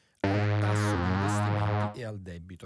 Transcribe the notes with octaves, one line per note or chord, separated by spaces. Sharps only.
G2
G#2
F2
F#2
G2
G#2